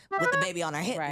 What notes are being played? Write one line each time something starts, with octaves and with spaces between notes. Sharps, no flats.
G4
E5
B4
C#5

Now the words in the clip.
with the baby on our hip Right.